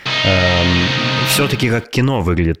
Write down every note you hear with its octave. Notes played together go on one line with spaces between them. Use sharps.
C2 D#4